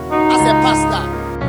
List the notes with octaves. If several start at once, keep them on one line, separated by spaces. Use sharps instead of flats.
D#4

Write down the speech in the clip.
as a pastor,